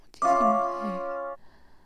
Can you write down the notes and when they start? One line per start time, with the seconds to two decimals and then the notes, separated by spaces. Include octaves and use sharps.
0.22 C#4 F4 E5 F5 D6